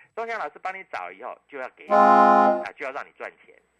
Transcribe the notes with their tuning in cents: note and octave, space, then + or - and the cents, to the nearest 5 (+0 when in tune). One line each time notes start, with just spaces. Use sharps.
G#3 +0 C4 +0 F4 +0